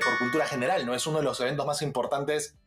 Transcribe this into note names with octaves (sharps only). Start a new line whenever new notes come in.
C#6 D6 F#6 A6 A#6 C#7